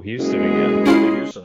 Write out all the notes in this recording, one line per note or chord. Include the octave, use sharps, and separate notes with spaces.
F#1 G#3 B3 G#4
C#4 E4 F4 C7